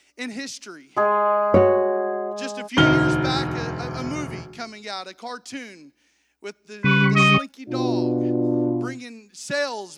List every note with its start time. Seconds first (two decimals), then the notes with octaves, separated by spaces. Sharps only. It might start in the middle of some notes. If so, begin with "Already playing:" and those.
0.97 G#3 G#4
1.54 F#4 C#5
2.77 E1 D2 D#4 F6 G7
6.84 C#3 G3 B4 C#6
7.15 D#5
7.69 B2 D4 F4